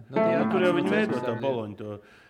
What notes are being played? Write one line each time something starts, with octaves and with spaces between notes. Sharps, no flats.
A3
A2
D4
A2
B2